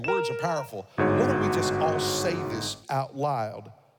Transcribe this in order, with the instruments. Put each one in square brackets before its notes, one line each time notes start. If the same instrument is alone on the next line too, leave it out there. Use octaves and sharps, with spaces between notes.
[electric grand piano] A#4 E7
[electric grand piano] G1 G#2 C#5 [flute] F#4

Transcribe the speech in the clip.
Words are powerful. Why don't we just all say this out loud